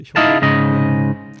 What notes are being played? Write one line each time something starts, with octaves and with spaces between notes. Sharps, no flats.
D#4 E4 D#5 F5 A5
G#2 C#3 D#5